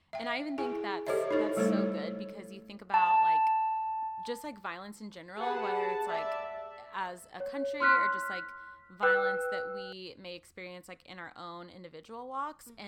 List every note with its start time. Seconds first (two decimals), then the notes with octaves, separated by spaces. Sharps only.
0.13 E5 G5
0.58 E4 G#4 G#5
1.07 G4 A4 C5 C#5 D#5 E5
1.31 D#4 E4 A4 C#5
1.57 G3 A3 E4 A4 C5 C#5
2.94 A5
5.36 G4 G#4 B4 F#5 A5
5.75 A5
6.08 D5 E5 A5
7.40 C#5
7.80 C6 F6 F#6 B6
9.03 B4 G5 E6 F#6